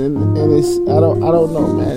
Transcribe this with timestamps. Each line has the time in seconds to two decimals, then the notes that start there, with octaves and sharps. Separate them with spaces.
0.16 G#2 F3 D#4
0.39 F4
0.63 F4
0.87 G#2 F3 G4
1.11 F4
1.34 D4
1.58 G2 F3 D#4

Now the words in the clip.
And and it's I don't I don't know, man.